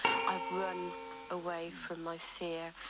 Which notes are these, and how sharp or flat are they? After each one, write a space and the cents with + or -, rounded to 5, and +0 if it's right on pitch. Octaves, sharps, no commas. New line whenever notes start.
C4 +40 A#4 -40 A#5 -5